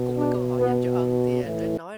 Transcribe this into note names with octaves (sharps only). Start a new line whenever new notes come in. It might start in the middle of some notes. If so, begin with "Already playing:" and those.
Already playing: B2
D4
B3
A2 E3